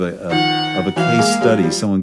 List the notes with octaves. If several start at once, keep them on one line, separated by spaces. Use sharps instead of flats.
D#3 F3 F#5
E3 F#3 F5
G#3 A#3
F#3 G#3
F3 G3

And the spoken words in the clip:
a, a of a case study. Someone